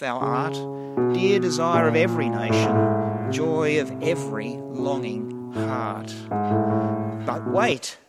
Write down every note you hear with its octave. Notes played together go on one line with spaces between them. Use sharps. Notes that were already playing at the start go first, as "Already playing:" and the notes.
C#3
B2
A#2
A2
G#2
A2
C3
C#3
B2
A2
G#2
A2
A2
B2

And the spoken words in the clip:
thou art, dear desire of every nation, joy of every longing heart. But wait,